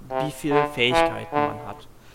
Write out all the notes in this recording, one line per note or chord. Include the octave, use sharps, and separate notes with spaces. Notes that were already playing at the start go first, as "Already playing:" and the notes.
C3
D3
E3
D3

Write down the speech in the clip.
wie viel Fähigkeiten man hat.